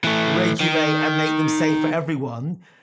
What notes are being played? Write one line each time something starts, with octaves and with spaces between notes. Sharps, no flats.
E3 A3
D#3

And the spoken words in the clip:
regulate and make them safe for everyone.